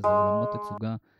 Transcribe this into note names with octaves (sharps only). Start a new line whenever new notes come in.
G#3